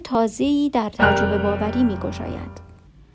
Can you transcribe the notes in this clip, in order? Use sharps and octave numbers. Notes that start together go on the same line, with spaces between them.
F1 G3 A#4 G5 F6 F#6